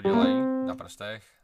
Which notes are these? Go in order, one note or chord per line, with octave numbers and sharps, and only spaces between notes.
G3
A#3
C4